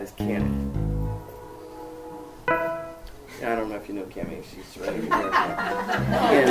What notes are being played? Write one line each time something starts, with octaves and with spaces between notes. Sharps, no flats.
G#2
C#2
G#1
E4 B4
D#6
F5
B4
C2
E4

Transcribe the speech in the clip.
as Cami. I don't know if you know Cami. She's right here. And,